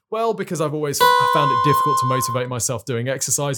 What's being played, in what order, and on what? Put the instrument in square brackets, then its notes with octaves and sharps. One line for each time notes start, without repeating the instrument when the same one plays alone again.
[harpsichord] B4 [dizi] C6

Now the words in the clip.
Well, because I've always found it difficult to motivate myself doing exercise.